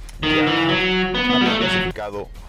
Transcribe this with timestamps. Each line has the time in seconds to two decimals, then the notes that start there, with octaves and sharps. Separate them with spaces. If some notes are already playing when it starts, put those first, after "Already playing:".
0.23 D#3
0.47 E3
0.69 F#3
1.15 B3
1.30 B3
1.41 G3
1.46 A3
1.61 F#3